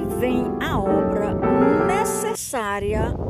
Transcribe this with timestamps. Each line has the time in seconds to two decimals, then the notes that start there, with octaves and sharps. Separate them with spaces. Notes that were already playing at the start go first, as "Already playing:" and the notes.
Already playing: E3 G#3 C4 F4 G4 G#4
0.11 G4 A4
0.29 E3 G3 B3 F#4 G#4
0.86 C#3 F#3 A#3 D#4 G4 A4
1.42 E2 B2 F#3 A#3 G4 A4
1.61 G#4 A#4
1.80 G4 A4